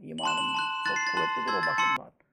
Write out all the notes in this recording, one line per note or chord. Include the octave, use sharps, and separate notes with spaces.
F#7
A5 C6 F#6 E7
F#7
A5 C6 F#6
A5 C6 F#6 A6
C7
A6
A5 C6 F#6
A5 C6 E6 G#6
A6
A5 C6 E6 C#7